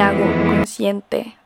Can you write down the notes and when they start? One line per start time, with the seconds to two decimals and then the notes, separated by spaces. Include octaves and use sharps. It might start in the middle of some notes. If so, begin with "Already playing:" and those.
Already playing: F2 E3 G#3 B3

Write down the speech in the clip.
hago consciente